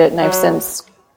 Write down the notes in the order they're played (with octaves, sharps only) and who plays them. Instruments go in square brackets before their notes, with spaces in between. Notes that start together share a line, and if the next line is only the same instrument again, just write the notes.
[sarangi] F#3